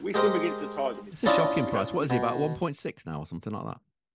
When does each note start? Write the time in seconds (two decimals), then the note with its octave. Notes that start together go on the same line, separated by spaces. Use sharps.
0.14 G#3 G4 A#4 C5 D#5
1.26 C#4 D4 E4 F4 D5 D#5
2.10 B2